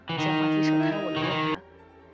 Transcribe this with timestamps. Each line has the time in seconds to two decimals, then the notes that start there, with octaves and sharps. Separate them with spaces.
0.09 E3
0.18 D#3 D#4
0.67 D#4
0.79 E4
0.92 D#4
1.17 D#3
1.23 E3
1.31 D#3